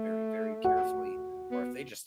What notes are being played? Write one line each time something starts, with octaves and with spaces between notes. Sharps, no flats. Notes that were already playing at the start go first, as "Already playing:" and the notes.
Already playing: A3
F#4 F#5
B3